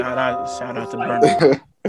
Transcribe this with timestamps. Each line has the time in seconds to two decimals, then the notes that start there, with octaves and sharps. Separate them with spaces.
0.02 C4 D#5 F5
0.29 G3
0.52 G3
0.76 G3
0.99 F3 F5
1.23 A#3